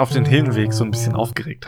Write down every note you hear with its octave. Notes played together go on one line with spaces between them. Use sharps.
D3
B2
C3
B2
A2
A#2
A2